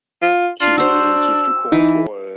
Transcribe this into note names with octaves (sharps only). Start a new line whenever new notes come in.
F4
D4 F4
F#4 C5 E6
E3 D#4